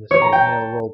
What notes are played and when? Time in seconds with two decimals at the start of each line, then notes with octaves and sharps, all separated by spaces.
0.11 C#5
0.22 A#5
0.32 G5
0.43 A5